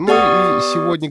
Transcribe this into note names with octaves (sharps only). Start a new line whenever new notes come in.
B3 G4 D5 F#5 C#6 D#6